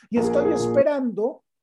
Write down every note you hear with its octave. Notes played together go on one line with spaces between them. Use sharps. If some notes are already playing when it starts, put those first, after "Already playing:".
A#1 A#4
G#4
A#4
G#4
A#2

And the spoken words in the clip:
y estoy esperando